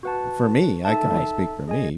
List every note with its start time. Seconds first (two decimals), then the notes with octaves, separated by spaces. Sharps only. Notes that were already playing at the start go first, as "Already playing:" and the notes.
0.03 F#4 B4 F#5 A5
0.85 D#4 A4 E5 A5
1.68 G#4 D#5 G#5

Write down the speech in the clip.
For me, I can only speak for me.